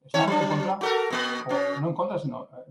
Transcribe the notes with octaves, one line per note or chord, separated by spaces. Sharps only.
D#3 C4 C#5
F#3 D4
F#4 A4 A#4
B2 A#3
B2 C#4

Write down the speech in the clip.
Estamos en contra, o no en contra, sino eh,